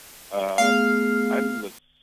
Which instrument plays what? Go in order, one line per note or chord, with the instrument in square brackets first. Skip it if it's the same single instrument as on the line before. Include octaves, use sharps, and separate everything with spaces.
[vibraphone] A3 B3 G#4 [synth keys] F5